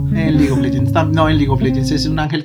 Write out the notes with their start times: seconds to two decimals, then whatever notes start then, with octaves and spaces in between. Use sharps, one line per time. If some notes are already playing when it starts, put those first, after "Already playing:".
Already playing: E1 C#3
0.11 G#3
0.26 C#4
0.33 D#2 C4
0.56 C#4
0.79 G#2
1.24 A1
1.61 A3
1.69 A1 C4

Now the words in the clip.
En League of Legends, no, en League of Legends es un ángel